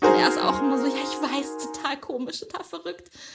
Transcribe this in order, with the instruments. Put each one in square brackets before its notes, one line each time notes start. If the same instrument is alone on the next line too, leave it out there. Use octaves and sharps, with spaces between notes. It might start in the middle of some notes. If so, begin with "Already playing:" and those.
[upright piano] D#4 F#4 G#4 A#4 C5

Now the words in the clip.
Und er ist auch immer so, ja, ich weiß, total komisch, total verrückt.